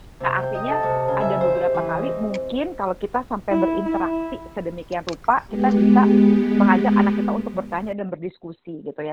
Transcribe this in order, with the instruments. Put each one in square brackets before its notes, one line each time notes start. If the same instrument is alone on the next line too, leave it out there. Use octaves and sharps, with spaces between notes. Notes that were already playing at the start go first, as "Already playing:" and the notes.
[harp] C3
G5
D#5
A4
C3
C#3
E5
C5
G4
E3
D#5
C4
[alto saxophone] E4
E4
[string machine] G#3 B3 G4